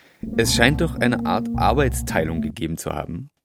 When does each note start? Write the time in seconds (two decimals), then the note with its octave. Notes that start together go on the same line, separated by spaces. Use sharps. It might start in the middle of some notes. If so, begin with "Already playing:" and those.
0.23 A3
0.33 A#3
0.43 C2 A#2 C4
0.98 A#3
1.54 C2 A#2
2.10 A3